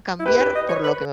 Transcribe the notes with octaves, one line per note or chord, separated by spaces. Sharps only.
E4
G4 B4
G4
D#5
C#5
B4